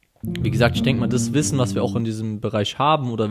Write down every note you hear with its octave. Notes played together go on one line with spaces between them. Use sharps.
A2 F3
F2 C3
D1 A2 G3 A#3
A#2
G2